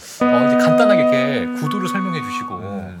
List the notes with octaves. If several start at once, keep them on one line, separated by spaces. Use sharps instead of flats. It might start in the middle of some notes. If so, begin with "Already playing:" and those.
B3 D#5
C#6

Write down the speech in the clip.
어, 이제 간단하게 이렇게 구도를 설명해 주시고 음.